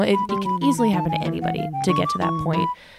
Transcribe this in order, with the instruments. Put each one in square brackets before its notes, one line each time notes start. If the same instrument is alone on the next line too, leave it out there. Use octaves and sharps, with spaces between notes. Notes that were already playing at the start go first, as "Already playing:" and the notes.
Already playing: [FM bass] G#3
[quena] B5
[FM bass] G3 [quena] C6
[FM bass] F#3 [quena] B5
[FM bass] F3
[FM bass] E3 [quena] B5
[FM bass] D#3 [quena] A#5
[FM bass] D#3 [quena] A5
[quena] G#5
[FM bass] E3
[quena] F#5
[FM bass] D#3 [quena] F5
[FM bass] C#3 [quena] G5
[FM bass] D3 [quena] C#6
[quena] D6
[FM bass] E3 [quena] C#6
[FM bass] D#3
[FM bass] E3 [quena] B5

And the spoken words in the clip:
it it could easily happen to anybody to get to that point.